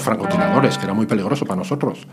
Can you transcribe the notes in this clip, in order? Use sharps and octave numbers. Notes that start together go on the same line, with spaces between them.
G3
G#3
G3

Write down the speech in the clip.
francotiradores, que era muy peligroso para nosotros.